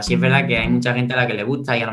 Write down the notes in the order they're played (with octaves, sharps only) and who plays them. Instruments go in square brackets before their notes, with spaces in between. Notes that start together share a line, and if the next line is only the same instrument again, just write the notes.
[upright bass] F3
G3
F3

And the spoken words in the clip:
Sí es verdad que hay mucha gente a la que le gusta y a lo